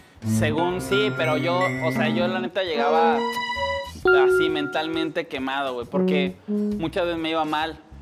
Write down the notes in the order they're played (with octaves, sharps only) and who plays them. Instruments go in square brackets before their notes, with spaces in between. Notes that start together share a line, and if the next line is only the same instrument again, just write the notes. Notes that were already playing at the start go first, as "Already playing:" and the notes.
[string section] A2
[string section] C3 [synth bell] C4
[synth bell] F6
C#7
B6 C7
A3 B3
[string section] A#3 C#5 [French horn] A#4
[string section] B5
[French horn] C#5
[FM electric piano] F#4 F6
[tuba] F#3
G#3